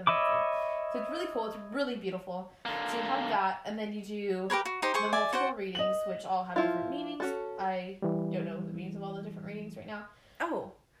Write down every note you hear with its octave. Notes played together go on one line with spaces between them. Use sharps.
C#5 D#5 E5 B5 D6
D3 A#3
G4 A#4 B4 C#5
F#4
D#4 G4 C5
G#4 C5 C#6
D5 E5 G#5
F#4 C5 D5 F#5
D#5 F#7
F3 E4 F4
C#4 F#4 A4
E3 G3